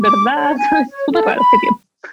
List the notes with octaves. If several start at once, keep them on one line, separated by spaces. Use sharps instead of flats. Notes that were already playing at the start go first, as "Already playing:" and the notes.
D6
C#5
G#5
C#5
A4
B5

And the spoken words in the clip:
verdad, es súper raro este tiempo.